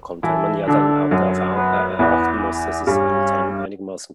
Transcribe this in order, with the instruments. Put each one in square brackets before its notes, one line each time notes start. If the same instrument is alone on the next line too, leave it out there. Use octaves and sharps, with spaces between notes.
[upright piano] E3 E4 [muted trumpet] A4
[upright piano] D3 D4 [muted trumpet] A4
[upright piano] F#2 F#3
[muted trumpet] B3
[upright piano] E2 E3 [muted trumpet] B3
[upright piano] G2 G3 [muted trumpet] C#4